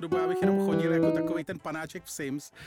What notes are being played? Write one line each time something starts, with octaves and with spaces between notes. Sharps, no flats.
F#4
G3
E3
D#4